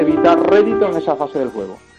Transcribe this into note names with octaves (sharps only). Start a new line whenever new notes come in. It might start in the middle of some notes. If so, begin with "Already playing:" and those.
Already playing: D4 G4
E4
G4
E4
G4
G4